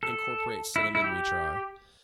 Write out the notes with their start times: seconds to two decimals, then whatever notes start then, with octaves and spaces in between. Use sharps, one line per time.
0.03 A4
0.76 E4
0.95 E4
1.04 G4